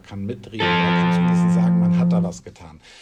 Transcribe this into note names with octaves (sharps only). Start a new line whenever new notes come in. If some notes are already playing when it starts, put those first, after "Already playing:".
F3 A4